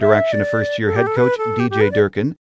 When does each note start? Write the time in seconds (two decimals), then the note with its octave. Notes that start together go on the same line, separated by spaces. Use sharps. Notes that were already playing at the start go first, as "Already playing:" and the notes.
Already playing: E5
0.32 D5
0.85 A4
0.96 G4
1.07 A4
1.17 B4
1.38 A4
1.60 G4
1.70 G4
1.81 B4
1.91 D5